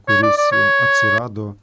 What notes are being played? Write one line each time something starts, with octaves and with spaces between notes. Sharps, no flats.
C#5
D5
D5
C#5